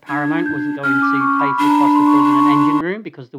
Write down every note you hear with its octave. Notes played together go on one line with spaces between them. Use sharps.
D4 G#6
G6
C#4 F6
D6
C#6
B5
D4 B5
A#5
B5
C6
C#6
C6
C#6
C6